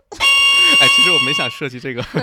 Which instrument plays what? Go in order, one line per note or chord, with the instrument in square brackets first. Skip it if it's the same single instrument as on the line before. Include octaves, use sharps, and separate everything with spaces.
[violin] C#6 F7